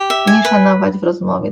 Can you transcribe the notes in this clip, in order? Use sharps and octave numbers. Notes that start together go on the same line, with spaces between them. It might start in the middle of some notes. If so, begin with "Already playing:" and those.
Already playing: G4
E5
G#5
B4